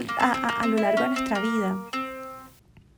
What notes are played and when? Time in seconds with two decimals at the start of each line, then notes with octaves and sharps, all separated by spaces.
0.09 A#3
0.19 C4
0.34 C4
0.49 A#3
0.63 C4
0.77 E4
0.97 C#4
1.16 C4
1.35 A#3
1.93 C4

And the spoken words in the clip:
a, a lo largo de nuestra vida.